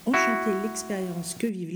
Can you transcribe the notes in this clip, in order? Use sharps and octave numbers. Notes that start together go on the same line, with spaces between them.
E4 F#4